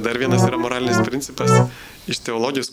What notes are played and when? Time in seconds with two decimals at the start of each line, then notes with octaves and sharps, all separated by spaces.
0.24 A#2 F#3 F4
0.52 E4
0.82 A2 F#3 F4
1.40 B2 F#3 A4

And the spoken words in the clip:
dar vienas yra moralinis principas iš teologijos,